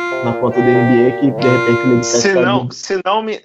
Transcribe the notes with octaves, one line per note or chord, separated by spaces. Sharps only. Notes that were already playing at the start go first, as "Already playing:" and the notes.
Already playing: F4
C3
A#2
C3
A#2 G4
C3
A#2
C3
A#2
A2
A#2 F4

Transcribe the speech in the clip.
na conta da NBA que de repente o League Pass se não, se não me